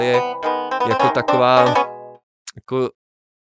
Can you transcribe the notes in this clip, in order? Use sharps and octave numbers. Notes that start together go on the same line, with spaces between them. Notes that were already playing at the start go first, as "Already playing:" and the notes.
Already playing: C3 E3 G3
B3
D#3 G#3 B3
C4
B3
C4
C3 D#3 G#3 B3 C#4
C4 D4
B2 G#3 B3 C#4
D4
B3 C#4